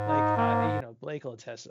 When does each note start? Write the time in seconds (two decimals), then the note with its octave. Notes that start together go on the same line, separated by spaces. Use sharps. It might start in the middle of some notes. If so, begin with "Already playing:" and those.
Already playing: G#2
0.09 D#4
0.37 A#3